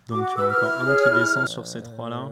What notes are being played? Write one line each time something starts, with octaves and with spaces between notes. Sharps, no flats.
F#4 D6
D6
B4 E6
F6
E4
G#4 C#5
E4